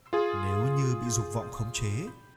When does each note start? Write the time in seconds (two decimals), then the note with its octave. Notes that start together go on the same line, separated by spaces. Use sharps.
0.13 F4 G#4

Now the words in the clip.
nếu như bị dục vọng khống chế,